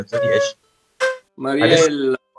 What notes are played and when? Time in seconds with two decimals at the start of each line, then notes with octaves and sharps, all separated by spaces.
0.13 D5
0.18 C#5
1.01 C5